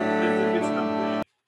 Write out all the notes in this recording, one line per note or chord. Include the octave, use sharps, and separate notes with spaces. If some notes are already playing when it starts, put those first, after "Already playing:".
Already playing: A2 F#3 A3 D4 G4
A2 F#3 A3 D4 G4